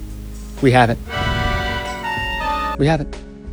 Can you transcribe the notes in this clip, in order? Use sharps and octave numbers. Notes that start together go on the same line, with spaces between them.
A#3 G4 D5 E5 F#5 B5
A5 A#5
C4 D4 D#5 A5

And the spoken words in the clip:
We haven't. We haven't.